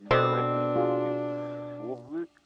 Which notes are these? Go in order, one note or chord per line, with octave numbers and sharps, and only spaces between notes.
B2 C4 D4 A4 D5 D#5
F4 F#4 G#4